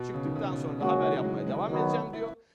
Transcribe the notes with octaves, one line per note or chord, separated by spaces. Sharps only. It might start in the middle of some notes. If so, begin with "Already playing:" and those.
Already playing: B2
C#3
D#3
C#3
B2
G#3 A#3 C#4 F#4
C#3
D#3
E3
F#3
G#3
G#3
D#3 F#3 B3 F#4
E4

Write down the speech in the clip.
Çıktıktan sonra da haber yapmaya devam edeceğim diyor.